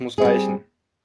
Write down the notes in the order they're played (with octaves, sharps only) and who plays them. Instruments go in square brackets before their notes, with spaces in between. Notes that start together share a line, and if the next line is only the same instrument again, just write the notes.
[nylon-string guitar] G#4
C4
G3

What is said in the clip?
muss reichen.